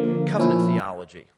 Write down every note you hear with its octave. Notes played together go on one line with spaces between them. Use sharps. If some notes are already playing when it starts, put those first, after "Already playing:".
Already playing: D3 F3 A#3
A#2 F3 C#4 E4